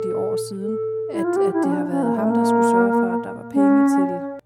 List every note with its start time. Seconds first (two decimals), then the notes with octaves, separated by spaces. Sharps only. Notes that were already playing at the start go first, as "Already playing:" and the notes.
Already playing: A4
0.62 A4
1.13 E4
1.24 F4
1.36 G4
1.53 E4
1.64 C#4
1.72 D4
1.90 C#4
2.03 A#3
2.16 A3
2.30 A#3
3.54 C#4